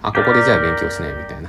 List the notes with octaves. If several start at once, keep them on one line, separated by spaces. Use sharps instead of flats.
G4 A#4 D5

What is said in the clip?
あ、ここでじゃあ勉強しないみたいな。